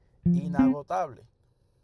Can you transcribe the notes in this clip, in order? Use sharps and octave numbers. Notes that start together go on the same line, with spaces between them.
F3
C4